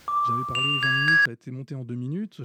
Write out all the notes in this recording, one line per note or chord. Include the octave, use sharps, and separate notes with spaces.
D6
F7
G#6
G#6